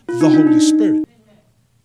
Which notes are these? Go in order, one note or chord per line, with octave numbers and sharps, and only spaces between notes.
F4
D#4
D4
D#4